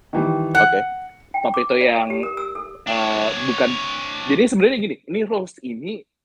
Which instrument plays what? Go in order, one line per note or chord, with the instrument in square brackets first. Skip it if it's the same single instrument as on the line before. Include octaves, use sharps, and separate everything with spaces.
[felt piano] D#3 E3 G3
[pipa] F#5 [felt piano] C#7
[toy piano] G5
D6
D5
G4
A#4
E6
A4
[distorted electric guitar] D4 C#5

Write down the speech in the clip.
Oke. Top itu yang eh, bukan jadi sebenarnya gini ini rules ini